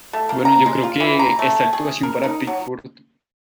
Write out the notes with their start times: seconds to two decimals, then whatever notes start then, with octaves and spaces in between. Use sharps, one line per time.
0.13 A3
0.29 A#3
0.45 A#5
0.66 G#3
0.83 F4
1.00 E3
1.19 A#5
1.39 A3
1.73 G#4
2.03 A#4
2.24 D#4
2.47 F#3